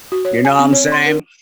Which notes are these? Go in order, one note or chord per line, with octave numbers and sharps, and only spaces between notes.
F#4
C#5
G#5
C4
C#5
C6
A#4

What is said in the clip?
You know what I'm saying?